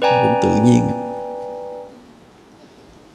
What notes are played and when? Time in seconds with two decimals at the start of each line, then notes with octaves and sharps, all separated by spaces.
0.02 B4 D5 G5 G#5 A#5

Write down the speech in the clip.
Nó cũng tự nhiên.